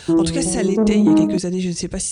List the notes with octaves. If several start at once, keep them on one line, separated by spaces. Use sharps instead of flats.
E3
F#3
A3
G#3
D#4